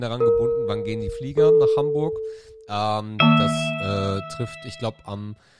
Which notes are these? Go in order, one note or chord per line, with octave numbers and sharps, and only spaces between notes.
A#4
A4
D#3 A#3 E5